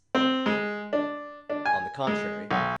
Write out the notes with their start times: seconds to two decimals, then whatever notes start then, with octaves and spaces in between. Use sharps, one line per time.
0.15 C4
0.46 G#3
0.93 D4
1.50 D4
1.66 G#5
2.07 G#3
2.51 B1